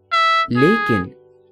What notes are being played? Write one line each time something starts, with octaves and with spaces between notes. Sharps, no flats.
E5
G#4